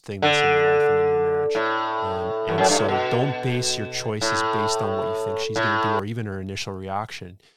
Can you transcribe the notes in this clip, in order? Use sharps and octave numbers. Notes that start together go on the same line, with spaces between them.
D3
A2
E2
F#2
G2
A2
B2
A2
A2